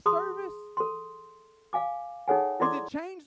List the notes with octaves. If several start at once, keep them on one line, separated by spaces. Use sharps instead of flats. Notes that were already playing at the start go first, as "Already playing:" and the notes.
G#4 A5 C6 D#6
A4 C6
F5 G#5 D6
D#4 G#4 A4 C#5 F#5 G#5
E4 A4 D5 C6 D6